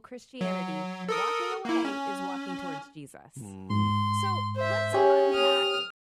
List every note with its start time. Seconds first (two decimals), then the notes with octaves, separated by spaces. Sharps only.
0.41 F#3
1.09 A4 A#4 D#6
1.65 A#3 E4
1.85 C#4
3.70 G#2 C6
4.55 C5 E5
4.94 C#4 G4 G#4 C#5 G5
5.33 D#6 F6